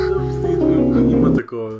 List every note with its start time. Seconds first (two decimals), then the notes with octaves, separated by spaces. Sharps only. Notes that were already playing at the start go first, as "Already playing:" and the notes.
Already playing: C2 F#4 G#4
0.18 C3
0.44 C2 F4 G4
0.61 C#4 D#4
0.70 C3
0.78 B3 C#4
0.95 C2 A#3 C4
1.13 A#3 C4
1.21 E3